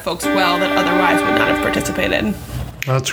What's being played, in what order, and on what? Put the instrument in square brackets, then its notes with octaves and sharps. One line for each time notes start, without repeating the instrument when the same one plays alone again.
[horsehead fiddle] D4 G4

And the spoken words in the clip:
folks well that otherwise would not have participated. That's